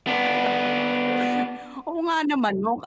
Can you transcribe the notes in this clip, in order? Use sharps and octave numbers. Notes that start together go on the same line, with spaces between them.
B3 D4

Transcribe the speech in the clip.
Oo nga naman, no?